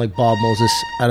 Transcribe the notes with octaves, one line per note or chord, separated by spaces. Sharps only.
A#5